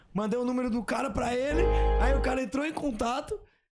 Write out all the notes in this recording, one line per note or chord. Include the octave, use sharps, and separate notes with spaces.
G#1 C4 G#4 A#4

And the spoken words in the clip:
Mandei o número do cara pra ele, aí o cara entrou em contato.